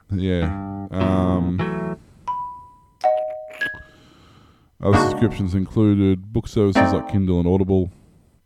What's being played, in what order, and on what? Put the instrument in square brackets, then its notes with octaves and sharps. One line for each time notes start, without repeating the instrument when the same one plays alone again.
[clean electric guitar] G2
E2 A#2
E3 F#3 A3
[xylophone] B5
D#5 F#5
G#6
[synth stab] C#3 G#3 A#3 D4 D#4 F#4
A3 C4 D#4 D5 G5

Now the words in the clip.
Yeah. Um, other subscriptions included book services like Kindle and Audible,